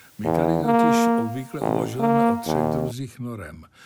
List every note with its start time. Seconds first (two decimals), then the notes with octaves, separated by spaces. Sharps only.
0.25 E2
0.64 A#3
1.61 A1
1.99 A#3
2.46 D#2